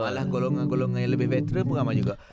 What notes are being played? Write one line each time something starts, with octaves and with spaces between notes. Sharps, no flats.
C#3 F#3
D3 D4
B2 F#3
D3 D4
F#4
E4
A2 D3 E3 D4
B2 B3
C#3 C#4
B2 F#3